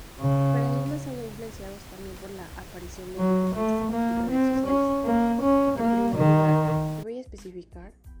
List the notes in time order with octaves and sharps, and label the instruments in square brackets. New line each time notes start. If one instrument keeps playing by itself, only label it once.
[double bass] C#3
F#3
A3
A#3
C4
C#4
A#3
C#4
A#3
D#3